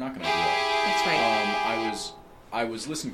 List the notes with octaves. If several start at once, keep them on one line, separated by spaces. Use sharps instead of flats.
E4 G4 G#4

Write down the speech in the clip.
not going to grow. That's right. Um, I was I was listening